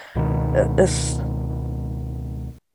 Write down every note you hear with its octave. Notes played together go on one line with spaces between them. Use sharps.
C#2 B2 D#3